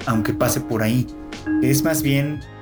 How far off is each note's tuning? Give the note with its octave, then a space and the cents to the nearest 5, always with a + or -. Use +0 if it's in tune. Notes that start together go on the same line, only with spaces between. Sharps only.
D#4 -35
D#4 -15